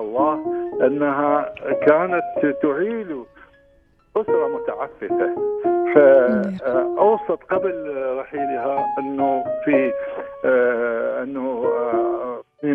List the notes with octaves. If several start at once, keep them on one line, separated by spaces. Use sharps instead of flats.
D#4
F4
G#4
D#5
C#5
D#5
F5
C#5
A#4
F4
G#4
F4
F4
G#5
C#5
F5
G#5
F5
D#5
C#5
A#4
F4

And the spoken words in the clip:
الله أنها كانت تعيل أسرة متعففة. فاوصت قبل رحيلها أنه في أنه في